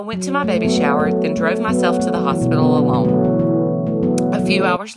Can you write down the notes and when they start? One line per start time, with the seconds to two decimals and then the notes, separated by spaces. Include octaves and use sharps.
0.13 F#3
0.44 A3
0.54 A3
0.65 F#3 B3
0.76 A3
0.99 A3
1.06 F#3
1.37 A3
1.68 F#3 B3
2.00 A3
2.16 F#3
2.32 E3
2.42 B2
2.52 D3
2.62 B3
2.77 F#3 B3
2.94 F#3 B3
3.05 A3
3.09 F#3
3.24 E3
3.39 E3
3.87 A3
4.03 F#3 B3
4.40 F#3
4.48 A3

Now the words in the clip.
went to my baby shower, then drove myself to the hospital alone. A few hours